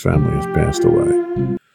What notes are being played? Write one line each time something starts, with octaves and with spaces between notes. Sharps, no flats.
C3 F3 A3 D4 G4
F4
C3 G3 C4